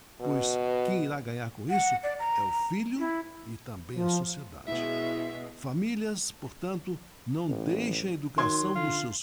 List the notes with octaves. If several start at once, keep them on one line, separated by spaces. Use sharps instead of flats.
B2
F#5
D5
A#5
E4
F3
B2 G#3 E4 E5
A1
D#3 F#3 C6 G#6
D3 F4